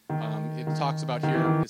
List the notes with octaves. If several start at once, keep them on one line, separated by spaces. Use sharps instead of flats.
D#3
D#3
D#3
E3
D#3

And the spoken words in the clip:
um, it talks about here, it